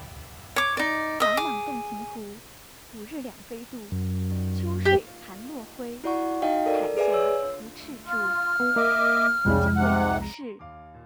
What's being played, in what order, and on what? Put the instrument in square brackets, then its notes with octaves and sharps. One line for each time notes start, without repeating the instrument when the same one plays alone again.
[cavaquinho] C#5 D6
D#4 D5
D#5 E5
G#4 D6
[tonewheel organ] F#2
[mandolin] G4
[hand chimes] E4 F#4 D5 F#5 C#6
D#4 F#4 D#5 F5 G5
A4 A#4 D5
G#4 B4 D5 E5 G#5
C#5 E6
[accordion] F4 [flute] F6
[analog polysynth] B3
[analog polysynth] A#3 [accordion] D#5 E5 D6
[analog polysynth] C2 F2 G#3 [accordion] C#3 G3
[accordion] G#2 C3 F#5